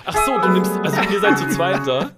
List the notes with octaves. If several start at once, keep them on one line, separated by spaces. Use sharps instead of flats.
G#4 E5 D#6
F#3 G3 A3 B3
A4 A#5
C#3 F#4 G#4 C#6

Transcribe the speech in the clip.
Ach so, du nimmst, also ihr seid zu zweit da.